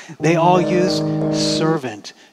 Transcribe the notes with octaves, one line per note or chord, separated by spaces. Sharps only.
D#3
G#3 D#4 A#4 D5
D#3
G#3 D#4 A#4 D5
F3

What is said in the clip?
they all use servant,